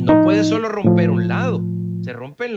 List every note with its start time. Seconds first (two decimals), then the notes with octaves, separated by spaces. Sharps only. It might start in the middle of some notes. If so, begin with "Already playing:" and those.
Already playing: A2 F3
0.09 D#4
0.85 A2 F3